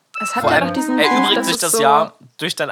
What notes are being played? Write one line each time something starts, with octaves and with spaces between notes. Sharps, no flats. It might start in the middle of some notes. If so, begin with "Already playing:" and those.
E6
F2 A#2 A3 F5
G2 F3
D#4
D4 F#5 G#5 B5 C6
G#3 C4 E4